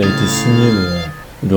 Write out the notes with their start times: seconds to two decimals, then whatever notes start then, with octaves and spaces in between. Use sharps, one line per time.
0.03 C#2 A2 C#3 F5 D#6 G#6 A6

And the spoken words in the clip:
a été signé le,